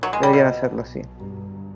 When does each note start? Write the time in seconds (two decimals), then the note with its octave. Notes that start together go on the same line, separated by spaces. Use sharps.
0.03 F#3
0.13 G#3
0.23 G3
0.33 B2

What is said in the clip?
deberían hacerlo así.